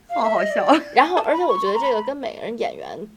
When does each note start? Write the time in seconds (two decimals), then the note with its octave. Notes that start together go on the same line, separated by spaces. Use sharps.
0.10 F5
0.22 E5
0.36 D#5
0.51 D5
0.99 G#5
1.17 A5
1.33 B5
1.49 C#6
1.66 C6
1.75 A#5
1.83 B5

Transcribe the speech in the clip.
好好笑。然后，而且我觉得这个跟每个人演员